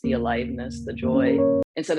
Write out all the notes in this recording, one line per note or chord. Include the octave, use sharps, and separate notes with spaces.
D#2 C#3 A#3
F#2 D#3 A#3
C#4
A#4
C#5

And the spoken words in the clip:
the aliveness, the joy. Instead